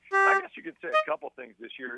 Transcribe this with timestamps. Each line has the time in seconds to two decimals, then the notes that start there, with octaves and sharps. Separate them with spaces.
0.13 G4
0.93 D#5